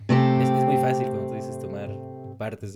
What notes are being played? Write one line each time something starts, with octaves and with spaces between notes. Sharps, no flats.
C3 A3 C4 G4